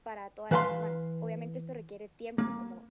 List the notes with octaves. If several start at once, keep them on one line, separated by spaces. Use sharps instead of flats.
E3 B4 F5 A5 C6
A#3